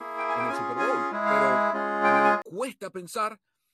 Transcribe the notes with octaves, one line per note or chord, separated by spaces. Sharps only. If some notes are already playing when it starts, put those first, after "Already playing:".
Already playing: A#3 E4 G#4
G5
G#5
G5
C#4 F4 G#4 G#5
G#5
G#3 E4 G#4
F5
G#3 C#4 F4 G#4
G5
G5
G#5